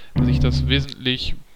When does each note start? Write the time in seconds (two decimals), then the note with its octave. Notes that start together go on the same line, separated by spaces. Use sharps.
0.16 D2 C#3 G#3 B3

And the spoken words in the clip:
dass ich das wesentlich